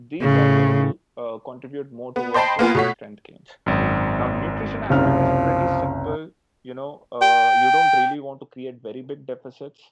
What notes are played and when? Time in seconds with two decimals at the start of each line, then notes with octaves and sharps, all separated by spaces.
0.21 A2 C#3
2.16 B3
2.34 C5 D#5 G5 A5 B5 C7
2.59 A#3 B3 F4 G#5
2.75 B2 A3 C#5 F#5 B6
3.66 G#1 F#2
4.90 F#1 C2 F3 F6
7.22 G5